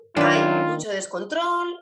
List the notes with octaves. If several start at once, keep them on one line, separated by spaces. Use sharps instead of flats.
F#2 D#3 C#4 D4 F4 B4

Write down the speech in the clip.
hay mucho descontrol.